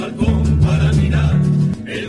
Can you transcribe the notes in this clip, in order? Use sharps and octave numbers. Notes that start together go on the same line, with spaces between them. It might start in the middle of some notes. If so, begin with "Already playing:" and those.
A#3
D#2 A3
D3
D#2
D3
D#2 G3
D3
D3 F#3